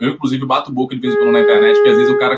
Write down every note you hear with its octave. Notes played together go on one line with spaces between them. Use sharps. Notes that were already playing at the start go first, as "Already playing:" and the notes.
G#4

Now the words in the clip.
Eu, inclusive, bato boca de vez em quando na internet, porque às vezes o cara